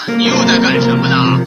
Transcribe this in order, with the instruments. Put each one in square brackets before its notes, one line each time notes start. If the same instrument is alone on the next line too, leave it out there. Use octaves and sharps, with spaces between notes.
[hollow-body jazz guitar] A#3 A#4
C2 C3 F#3 A#3 A#4
C5
A#3 A#4
C#2 C3 F3 A#3 A#4
C3 F3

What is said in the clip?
你又在干什么呢？